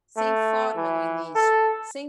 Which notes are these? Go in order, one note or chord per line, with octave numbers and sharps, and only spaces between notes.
A3
E3
A4